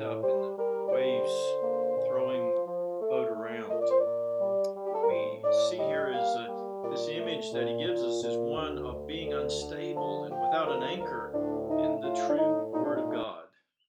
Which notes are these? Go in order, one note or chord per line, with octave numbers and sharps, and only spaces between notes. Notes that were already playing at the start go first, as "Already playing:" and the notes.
Already playing: A2
G3 C5
G3 A#4
D5
D3 C5
D3
A#3
A#2
F3
F3
A3
A3
A#2 D#5
D5
C5
D5
A#2
G3
G3
G4
A4
A#4
A2 C5
A2 D5
G3 D#5
A#3 F5
G3
A#2 D5
A3
A#2
A#2
A#2
D2
D2
D3
D3
F3 A5
F3 G5
D2 A#4
D2 A#4
A2 D4
A3 D#4
A2 F4
D4
A2 D#4
A#2 D#4
D4
D#4
A3